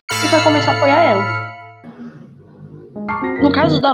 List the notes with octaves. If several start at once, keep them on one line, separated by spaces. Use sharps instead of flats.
A2 A4 F5 B5 F6 C#7
G#3
A5 A#5 C#6 D6 F6 C7
C4 F#4 A#6
F#2 A#3 F#4 B6
D#3 F#3 B3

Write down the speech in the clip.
e vai começar a apoiar ela. No caso da